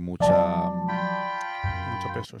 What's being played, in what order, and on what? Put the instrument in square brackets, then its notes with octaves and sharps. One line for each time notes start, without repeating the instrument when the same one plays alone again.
[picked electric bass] F3 F#3 [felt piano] D5 A5
[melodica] F4 G5 B5
[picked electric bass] F#2